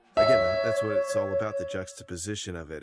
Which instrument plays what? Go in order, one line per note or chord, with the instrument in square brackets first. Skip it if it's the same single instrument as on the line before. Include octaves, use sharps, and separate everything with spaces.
[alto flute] C#5 [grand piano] E5